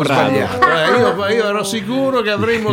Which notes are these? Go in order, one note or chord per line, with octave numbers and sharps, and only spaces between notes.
C4
B3
B3
G3
G3
F#3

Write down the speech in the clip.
Prado. sbagliato. Eh, io, io, ero sicuro che avremmo